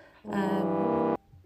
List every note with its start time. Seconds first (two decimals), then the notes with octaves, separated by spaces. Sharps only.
0.25 G2 E3 G#3
0.80 A#3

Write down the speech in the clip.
Um,